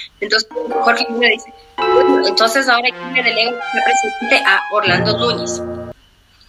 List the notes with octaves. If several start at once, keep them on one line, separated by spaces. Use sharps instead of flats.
D#4
A#4 C#5 G5
F4 F#4 A4 C5 G#5 B5 E6
F3
F5
G5
G#5
F2 A#2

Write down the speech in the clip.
Entonces Jorge Yunda dice, entonces ahora yo le delego el presidente a Orlando Núñez.